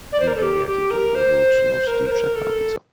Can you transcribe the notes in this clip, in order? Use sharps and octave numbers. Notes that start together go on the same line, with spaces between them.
D5
C5
A#4
A4
G4
G4
A#4
C5
A#4
C5
A#4
A4